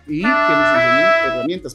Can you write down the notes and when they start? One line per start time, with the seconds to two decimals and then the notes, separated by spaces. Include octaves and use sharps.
0.25 D4 E5
0.76 E4